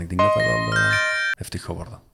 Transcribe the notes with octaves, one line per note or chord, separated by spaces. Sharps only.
D#5 C6
A#6
F6 G6
A6 D7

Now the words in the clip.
Ik denk dat dat wel heftig gaat worden.